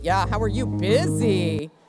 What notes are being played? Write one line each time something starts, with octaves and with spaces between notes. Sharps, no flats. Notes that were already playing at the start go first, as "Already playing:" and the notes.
Already playing: A#1
G#2
A#1
G#2
G#2
G#2
D#3
D#3
G#2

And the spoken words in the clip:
Yeah, how are you busy?